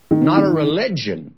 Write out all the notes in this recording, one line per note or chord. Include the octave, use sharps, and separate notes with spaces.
D#3
D#3